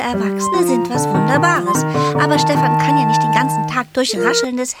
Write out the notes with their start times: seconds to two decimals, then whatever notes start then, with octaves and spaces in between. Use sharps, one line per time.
0.14 G3
0.40 C6
0.54 F3
0.68 A#5
0.94 D3 A5
1.14 D#3
1.34 D#3
1.55 F3
1.67 C6
1.75 D#3 A#5
1.94 D3 C6
2.15 D3 A#5
2.35 D#3 A5
2.55 D#3 A5
4.09 A4
4.16 F3 A#4